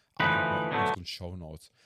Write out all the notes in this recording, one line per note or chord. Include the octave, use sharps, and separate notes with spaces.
D2 E3 F3 D#4 B4
B2 D3 F#3 A3